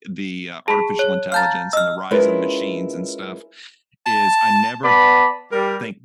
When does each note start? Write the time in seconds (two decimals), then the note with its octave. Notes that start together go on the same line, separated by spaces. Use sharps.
0.68 G#4 A5 B5 B6
0.99 C#5
1.32 F5 A5 A#5 F6 G6 A6
1.73 D#5 E6 F6
2.11 G#3 C#4 E4 F4 A#4 B4
4.06 A5
4.84 B3 D5 A5 B5
5.52 G3 A#4